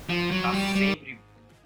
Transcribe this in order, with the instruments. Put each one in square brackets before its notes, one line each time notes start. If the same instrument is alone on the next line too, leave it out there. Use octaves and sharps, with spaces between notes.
[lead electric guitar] F3
F#3
G3
G3